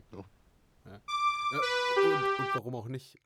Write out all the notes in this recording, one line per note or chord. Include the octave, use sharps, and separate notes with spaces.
D6
B4
G4